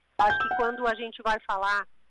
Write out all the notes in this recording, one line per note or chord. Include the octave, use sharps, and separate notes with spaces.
G#5
G6
E6
F#5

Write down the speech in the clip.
Acho que quando a gente vai falar